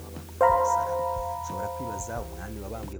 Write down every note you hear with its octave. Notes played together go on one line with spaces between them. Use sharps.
C5 F5 A#5 B5